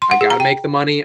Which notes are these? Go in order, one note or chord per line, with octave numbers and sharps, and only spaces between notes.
C6
F#5
G#4
A#5
G5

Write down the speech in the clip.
I got to make the money.